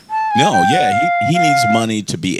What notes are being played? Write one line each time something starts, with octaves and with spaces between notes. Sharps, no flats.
A5
G#5
G5
F#5
F5
F5